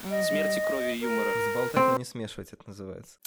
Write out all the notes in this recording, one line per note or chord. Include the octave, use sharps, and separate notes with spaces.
D#5
A#4
C4